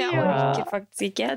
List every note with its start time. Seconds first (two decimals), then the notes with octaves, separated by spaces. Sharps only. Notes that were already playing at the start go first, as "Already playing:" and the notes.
0.13 C3
0.23 F#3
0.33 C#3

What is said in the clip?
Jeg Ja. orker faktisk ikke.